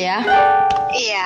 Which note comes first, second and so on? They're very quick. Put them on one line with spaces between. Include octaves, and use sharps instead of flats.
G#4 F#5 G5 A4 D5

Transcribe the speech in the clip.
ya. Iya,